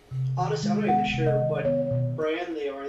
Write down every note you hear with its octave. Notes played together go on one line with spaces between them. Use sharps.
C3
D#3
G#3
B3 F#5
C3
D#5
D#3
B3 C#5
B2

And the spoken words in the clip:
honestly I'm not even sure what brand they are.